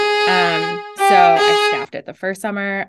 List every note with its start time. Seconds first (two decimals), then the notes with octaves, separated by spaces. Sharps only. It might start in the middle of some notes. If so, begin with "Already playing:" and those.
Already playing: G#4
0.99 G4
1.38 G#4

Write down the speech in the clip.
Um, so I staffed it the first summer.